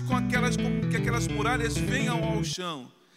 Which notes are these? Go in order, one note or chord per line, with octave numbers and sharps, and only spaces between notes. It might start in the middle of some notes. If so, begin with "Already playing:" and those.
Already playing: B2
B1 G3 B3
B1 E3 A3
B2 E3 A3
B2 E3
D3 G3
B1
E3
B1 D3
B1
D2 E3
D3 G3
D3 E3 A3
E3
D2 E3